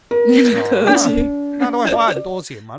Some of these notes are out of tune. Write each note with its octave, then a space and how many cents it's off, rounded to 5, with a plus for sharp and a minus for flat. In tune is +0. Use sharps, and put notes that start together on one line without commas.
A#4 +35
D4 -40
D5 +20